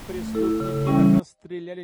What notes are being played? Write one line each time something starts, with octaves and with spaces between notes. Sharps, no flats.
A3
E4 A4
C#3
E3 G3 C#4 E4